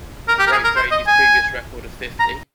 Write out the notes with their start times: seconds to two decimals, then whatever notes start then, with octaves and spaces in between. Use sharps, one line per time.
0.28 A#4
0.39 G4
0.47 A#4
0.52 G#4
0.64 A#4
0.76 C5
0.91 D#5
1.07 G#5
2.20 A#5